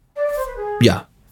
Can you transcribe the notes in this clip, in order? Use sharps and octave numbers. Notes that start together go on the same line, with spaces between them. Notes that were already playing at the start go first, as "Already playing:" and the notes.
D5
D5
C5
B4
G#4